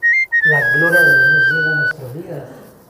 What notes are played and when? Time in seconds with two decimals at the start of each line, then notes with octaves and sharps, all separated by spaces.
0.03 A#6
0.13 C7
0.32 A#6
0.42 A6
0.52 A#6
0.62 G#6
0.92 G6
1.51 F#6